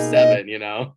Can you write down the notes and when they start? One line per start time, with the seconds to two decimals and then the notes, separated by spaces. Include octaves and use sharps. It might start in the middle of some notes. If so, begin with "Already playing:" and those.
Already playing: B2 A#3 D#4 G#4
0.15 D#5